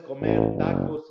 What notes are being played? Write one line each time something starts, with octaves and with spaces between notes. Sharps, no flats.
A1
F#1